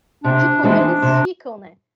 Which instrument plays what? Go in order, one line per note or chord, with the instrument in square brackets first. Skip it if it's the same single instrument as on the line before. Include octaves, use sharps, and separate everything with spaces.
[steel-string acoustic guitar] C3 [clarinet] D4
[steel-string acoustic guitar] E3 G#3 C4 D#4 [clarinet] D4
[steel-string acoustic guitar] C3